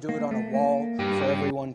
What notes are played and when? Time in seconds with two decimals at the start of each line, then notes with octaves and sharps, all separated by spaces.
0.09 A#3
0.31 A3
0.54 A#3
0.99 G2 G4
1.22 G4